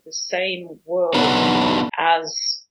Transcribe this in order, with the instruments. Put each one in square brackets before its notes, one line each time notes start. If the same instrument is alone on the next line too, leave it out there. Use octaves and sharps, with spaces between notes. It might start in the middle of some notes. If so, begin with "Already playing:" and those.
[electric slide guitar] F#3 B3 D4 D#4 B4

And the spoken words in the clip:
the same world as